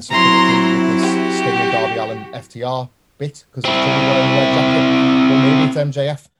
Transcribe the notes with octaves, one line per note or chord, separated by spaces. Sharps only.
F#3 C4 E4 A#5 C6
F#4 G4
C4 E4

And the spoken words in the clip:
something to do with this Sting and Darby Allin FTR bit because of Tully wearing the red jacket. But maybe it's MJF.